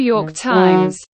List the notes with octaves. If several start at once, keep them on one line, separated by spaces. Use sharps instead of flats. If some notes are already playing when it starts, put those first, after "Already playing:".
D#3
F#3